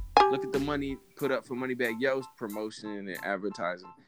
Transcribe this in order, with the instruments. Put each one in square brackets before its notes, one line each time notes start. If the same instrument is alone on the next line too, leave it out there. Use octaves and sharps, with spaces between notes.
[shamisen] G4 G#5